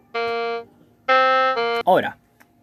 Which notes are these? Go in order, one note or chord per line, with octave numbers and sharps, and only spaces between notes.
A#3
C4
A#3